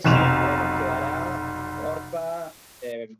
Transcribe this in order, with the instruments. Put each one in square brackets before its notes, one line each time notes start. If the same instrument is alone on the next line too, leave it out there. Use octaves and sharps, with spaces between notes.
[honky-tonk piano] F1 B1 E7 F7